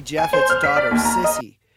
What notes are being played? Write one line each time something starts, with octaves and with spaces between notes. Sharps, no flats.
G#5
C5
F6
B6
D5
D#2
A#5
D#5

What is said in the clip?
Jeffett's daughter Sissy